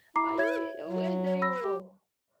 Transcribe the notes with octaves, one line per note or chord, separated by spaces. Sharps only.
E4 A#5 D6 C7
C#5 E5 G#6
F#3
B5 E6 A#6
G4